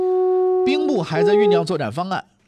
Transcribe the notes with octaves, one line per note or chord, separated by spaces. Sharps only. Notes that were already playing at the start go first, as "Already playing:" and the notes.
Already playing: F#4
G#4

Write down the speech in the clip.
兵部还在酝酿作战方案，